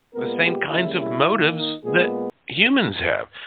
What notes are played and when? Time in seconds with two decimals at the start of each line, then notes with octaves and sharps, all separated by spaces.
0.13 A#2 G#3 B3 A#4
0.42 G4
0.70 C#3 G3 A#3 E4
0.99 E4
1.27 D#3 A#3
1.55 D#4
1.83 A#2 G#3 B3 G#4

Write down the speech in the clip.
the same kinds of motives that humans have.